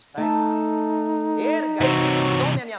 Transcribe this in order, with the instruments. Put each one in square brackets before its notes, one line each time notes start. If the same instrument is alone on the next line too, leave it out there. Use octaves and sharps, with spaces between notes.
[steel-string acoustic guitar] A3 A4 [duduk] D#4
[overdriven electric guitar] C3 E3 [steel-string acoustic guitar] F#4 C5 C#5